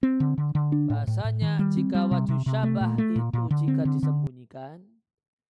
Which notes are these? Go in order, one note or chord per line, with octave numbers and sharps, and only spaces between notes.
C4
D3
D3
D3
D4
A2
A2
A2
D#3
G3
C4
G3
C3
C3
C3
A3
A#2
A3
A#2
A#2
D3
C4
D3
D3